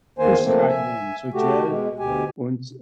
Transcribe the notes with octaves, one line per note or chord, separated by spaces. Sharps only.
E2 D#3 A#3 C5 G#5
F3 A3 A#3 C4
E5 G#5
A3 F#4 G4
B2 G#3
D2 B2 G4 G#5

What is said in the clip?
Flüssigkeit nehmen, so Gel und